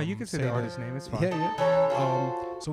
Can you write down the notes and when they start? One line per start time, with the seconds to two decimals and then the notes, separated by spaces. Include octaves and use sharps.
0.42 F3
1.31 D#4 A4
1.58 E3 C#4 A4 A#5
1.90 F4 F#4 A4 C5